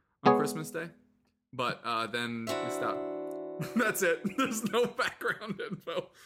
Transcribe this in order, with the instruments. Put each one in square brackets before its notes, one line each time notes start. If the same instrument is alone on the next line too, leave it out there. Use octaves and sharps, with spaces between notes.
[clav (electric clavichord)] G#3 B3 G#4 C#5
[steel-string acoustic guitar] E3 D4 F#4 C5 E5